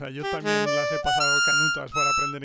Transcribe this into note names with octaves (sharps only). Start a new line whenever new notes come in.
G4
G#3
D5
F#5
F6
E6